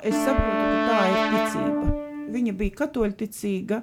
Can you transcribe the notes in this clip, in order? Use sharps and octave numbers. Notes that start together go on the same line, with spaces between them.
A3 D4